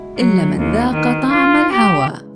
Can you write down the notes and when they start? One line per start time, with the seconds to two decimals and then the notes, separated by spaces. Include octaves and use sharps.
0.17 F#3
0.58 D#2
0.93 D#3
1.30 F4
1.72 G4